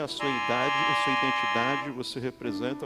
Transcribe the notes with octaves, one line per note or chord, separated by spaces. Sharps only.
D5 G#5 A#5 C6 E6